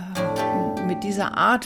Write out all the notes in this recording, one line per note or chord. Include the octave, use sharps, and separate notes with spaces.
F2 A2 D4
A3 G4 A4
G4